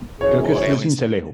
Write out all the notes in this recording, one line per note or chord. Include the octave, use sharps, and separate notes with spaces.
F#2 E3 C#4 G#4 C#5
C#5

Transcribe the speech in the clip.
creo que es de Cincelejo.